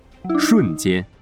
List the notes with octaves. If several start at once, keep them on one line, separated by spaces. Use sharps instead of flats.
F#3
E4
D4
D#4